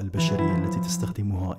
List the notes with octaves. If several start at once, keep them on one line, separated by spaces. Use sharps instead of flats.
E3
F#3
E4
F3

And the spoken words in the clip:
البشرية التي تستخدمها